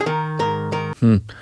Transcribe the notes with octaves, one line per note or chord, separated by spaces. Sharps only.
G#4
D#3 A#4
G#2 A#4
D#3 A#4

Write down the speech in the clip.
Hm.